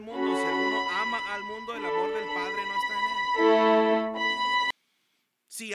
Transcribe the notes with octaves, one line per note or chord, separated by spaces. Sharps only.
C#4 F#4 A4 B5
D4 A4 B5
B5
A3 E4 A4
B5